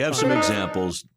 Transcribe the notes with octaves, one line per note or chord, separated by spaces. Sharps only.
A4
C4
D4
D#4